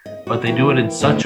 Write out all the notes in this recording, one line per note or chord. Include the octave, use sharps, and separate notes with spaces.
D#5
F#4
E3 A#3 G5
D2 A2 D3 A3 A#3 D#5